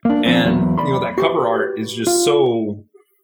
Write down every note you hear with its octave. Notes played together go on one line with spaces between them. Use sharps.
A#3 D4
F3 B3 C4
E2 F#3 B3
D5 B5 C6
F#4 G4 B4
F4